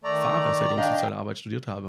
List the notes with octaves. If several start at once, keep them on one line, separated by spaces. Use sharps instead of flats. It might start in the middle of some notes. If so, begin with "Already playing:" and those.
D#3 A3 D5 A#5
D4 D#5 F5 G5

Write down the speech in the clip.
fahre, seitdem ich soziale Arbeit studiert habe.